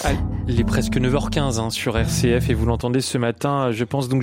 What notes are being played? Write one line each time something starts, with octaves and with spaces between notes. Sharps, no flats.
G1 E2 G#2 C#3
F1 G2 G3 A3
D2 A#2 E3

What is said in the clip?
Il est presque 9h15 hein, sur RCF et vous l'entendez ce matin, je pense donc